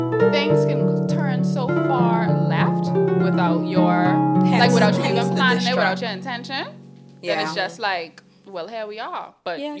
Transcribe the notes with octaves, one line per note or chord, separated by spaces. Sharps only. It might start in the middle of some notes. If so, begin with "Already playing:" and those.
Already playing: B2 E4
A4
G3 A#4
D3
F#3
D3
F#3
D3 F4
E4
F4
F3 G#3
D3
F3 G#3
C#3
G4
F#4
F3 G#3 F4
E4
C#3 D#4
F3 G#3 D#4
C#3 C#4
F#3
C#3 B3
A#3
F#3 C#4
G4